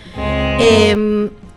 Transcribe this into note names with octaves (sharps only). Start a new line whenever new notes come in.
C#2 G#3 C4
F#2 A#3